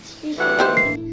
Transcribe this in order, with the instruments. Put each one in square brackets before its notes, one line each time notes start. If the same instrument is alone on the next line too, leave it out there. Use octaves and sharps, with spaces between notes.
[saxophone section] D2 G3 F#5 [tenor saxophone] E3
[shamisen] D#3 G4 C5
[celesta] C7